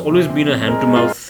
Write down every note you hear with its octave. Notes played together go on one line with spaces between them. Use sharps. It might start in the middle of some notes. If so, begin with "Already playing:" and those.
Already playing: F2 G#4
C3
C4
C4
G#3 A#4
G#3
F4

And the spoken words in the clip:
always been a hand to mouth